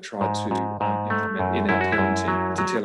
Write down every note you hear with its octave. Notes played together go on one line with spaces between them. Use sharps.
G#2
G#2
G#2
A3
F#2
F#2 E4
F#4
E4
F#2
F#3
F#3